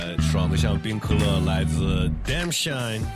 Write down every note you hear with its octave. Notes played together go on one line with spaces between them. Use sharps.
D#2
D#2 C#3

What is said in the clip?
爽的像冰可乐，来自 Damn Shine。